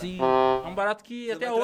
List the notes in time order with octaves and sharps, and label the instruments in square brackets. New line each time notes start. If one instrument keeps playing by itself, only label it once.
[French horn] C3